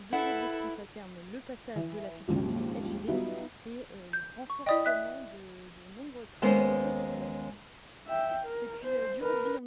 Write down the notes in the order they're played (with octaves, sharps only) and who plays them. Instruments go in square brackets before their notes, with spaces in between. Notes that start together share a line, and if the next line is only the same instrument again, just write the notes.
[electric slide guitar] E4 [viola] A4 B4 [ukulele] F#5
[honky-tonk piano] E3
A#1 D#2 G#2 C#3 F3 F#3
F#3 G3 B3 D#4 F4 E5
[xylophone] G6
C#6
[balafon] E4 D5 D#5 [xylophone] G5 D#6
[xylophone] E5 F#6 B6
[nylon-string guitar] D#2 G#3 B3 C#4 C5
[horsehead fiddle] E5 G5
A#4
C5
A#4 B4